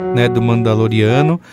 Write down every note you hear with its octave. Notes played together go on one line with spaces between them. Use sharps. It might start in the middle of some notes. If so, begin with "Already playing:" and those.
Already playing: F#3
F#4